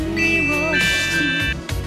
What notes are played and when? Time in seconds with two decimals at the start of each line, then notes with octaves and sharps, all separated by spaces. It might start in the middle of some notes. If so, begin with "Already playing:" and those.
0.17 B6 D7 E7
0.73 G6 A6 D7 F#7
1.14 G6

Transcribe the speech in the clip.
miłości,